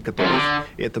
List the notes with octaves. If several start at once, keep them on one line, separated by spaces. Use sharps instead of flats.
F#2
F3
C3
D3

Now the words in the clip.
и католики. И это